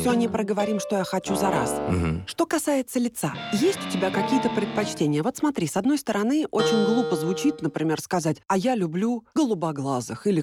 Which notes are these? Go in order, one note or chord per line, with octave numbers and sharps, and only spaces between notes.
F#3 G#3
C5 D5
D2 D3
B3
D2 F5
D#3 C4
F#2 D5
D2 A2 A#3 D#4 A4
D#4 F4
D#3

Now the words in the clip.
все не проговорим, что я хочу за раз. Угу. Что касается лица, есть у тебя какие-то предпочтения? Вот смотри, с одной стороны, очень глупо звучит, например, сказать, а я люблю голубоглазых, или